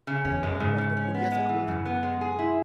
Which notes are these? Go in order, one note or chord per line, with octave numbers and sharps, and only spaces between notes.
C#3
E2 C#4
F#2 G#3
G#2 C#3
C#3
C#4
B3
G#3
E3
F#2 C#3
B3
G#3
G#4
E4